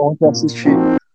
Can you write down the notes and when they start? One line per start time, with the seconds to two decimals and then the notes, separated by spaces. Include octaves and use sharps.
0.25 A#2
0.66 F3 A#3 C4 D#4 F#4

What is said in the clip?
ontem eu assisti,